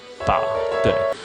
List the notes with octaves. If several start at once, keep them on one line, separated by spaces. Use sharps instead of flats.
C#5 E5
A4 C#5
A#4 D5
C#5 E5
C#5 E5